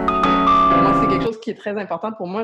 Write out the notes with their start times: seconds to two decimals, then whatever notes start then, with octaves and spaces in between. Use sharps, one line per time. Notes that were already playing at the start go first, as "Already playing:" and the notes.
Already playing: F#3 A3 C#4 F#4
0.08 D#6
0.23 F#3 A3 C#4 F#4 D#6
0.47 D6
0.70 C#3 E3 G3 C4 F4